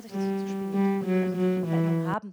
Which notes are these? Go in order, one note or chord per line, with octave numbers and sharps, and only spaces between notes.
G3
G3
F#3
F#3
E3